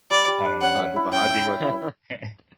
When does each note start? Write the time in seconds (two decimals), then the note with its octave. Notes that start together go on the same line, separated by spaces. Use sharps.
0.11 G3 D5
0.28 G3
0.45 D4
0.62 C#4 F#5
0.78 E5
0.96 E4
1.12 C#4 G5
1.30 E5
1.47 E4
1.63 E4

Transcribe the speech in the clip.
Tamam o hadi zaman. Hadi bakalım.